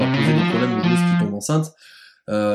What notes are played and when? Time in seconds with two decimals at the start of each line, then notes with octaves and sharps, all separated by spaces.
0.01 C3
0.14 C#3
0.25 D#3
0.38 F3
0.50 F#3
0.83 F3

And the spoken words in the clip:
à poser des problèmes aux joueuses qui tombent enceintes.